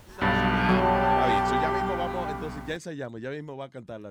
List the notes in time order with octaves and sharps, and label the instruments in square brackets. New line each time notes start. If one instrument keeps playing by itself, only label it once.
[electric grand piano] B1 G2 A6 [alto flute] A5
[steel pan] F#3 [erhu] G4